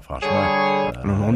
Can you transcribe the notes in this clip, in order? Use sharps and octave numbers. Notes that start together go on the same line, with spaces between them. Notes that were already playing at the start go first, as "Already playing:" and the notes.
D3 G3 G#4 C#5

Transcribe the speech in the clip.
franchement, euh,